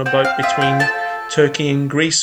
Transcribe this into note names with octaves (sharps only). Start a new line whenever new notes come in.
C4 F#5
F5
F4 E5
G5
A4 A5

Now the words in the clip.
a boat between Turkey and Greece